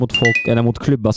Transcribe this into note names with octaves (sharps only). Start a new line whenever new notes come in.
F7
B6
D#7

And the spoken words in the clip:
mot, folk, eller mot klubber